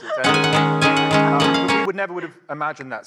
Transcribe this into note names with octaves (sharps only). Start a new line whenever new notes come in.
D#3 G#3 C#4 F#5
G#5
F#5
D#3 G#3 C#4
D#3 G#3 C#4 G#5
F#5
D#3 G#3 C#4
F3 A#3 C#4 F#5
F5
A#3 C#4 C#5